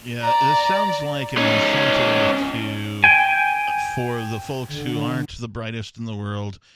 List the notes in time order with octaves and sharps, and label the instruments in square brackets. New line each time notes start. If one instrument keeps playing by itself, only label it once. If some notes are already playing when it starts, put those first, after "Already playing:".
[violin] D5 A#5
[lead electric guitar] C#4 D#4
[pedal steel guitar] G5 G#5
[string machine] D3